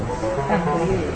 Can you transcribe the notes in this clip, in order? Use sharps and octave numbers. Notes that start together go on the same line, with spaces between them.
G2
A2
C#3
E3
D3
E3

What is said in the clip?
半个月，